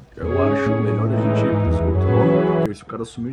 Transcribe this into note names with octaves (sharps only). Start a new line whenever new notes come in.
E2 C#4 G#4 C#5
F#2
G#2
A2
E3 G#3 D#4
G#2
E2
E2
F#2 F#3 C#4 G#4 B4
A2
E3